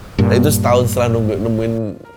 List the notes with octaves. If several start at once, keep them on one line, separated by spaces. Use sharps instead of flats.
G2 A#2